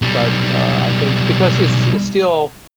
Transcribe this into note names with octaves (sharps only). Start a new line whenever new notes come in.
B1 G3